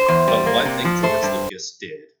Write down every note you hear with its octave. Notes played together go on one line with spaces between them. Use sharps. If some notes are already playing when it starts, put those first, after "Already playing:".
Already playing: C5
E2
G3
A#3
C3
F3
A3 C5
G2